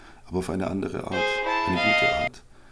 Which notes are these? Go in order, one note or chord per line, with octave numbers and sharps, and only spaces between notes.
G#4 C5
E4 A5
D#5 F5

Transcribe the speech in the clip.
aber auf eine andere Art, eine gute Art.